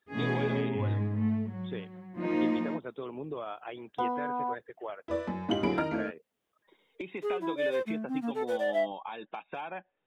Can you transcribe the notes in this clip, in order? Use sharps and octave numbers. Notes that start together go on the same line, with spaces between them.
B2 E3 A3 C#4 G#4
G#2 G#3
A3
F#3
F3 A#3 D#4
B3
E4 B4 D5
F#2
G#2 C#3 D#4 F4 G4 F#7
D3 F#3 E4 G#4 B5 D7
D#3 D#5 A#5 F6
A3 A#3 D#4
G#4
E4
D5
C5
A3
C4
A#3
A4
B4
D5
E5